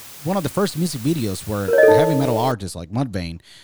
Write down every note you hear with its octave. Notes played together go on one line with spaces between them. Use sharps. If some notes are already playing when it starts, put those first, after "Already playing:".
D#4 A4 A#4 C#5 D#5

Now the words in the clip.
one of the first music videos where a heavy metal artist like mudvayne